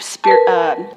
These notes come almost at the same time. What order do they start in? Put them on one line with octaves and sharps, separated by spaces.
A5 B4 A#4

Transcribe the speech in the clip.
spirit, uh,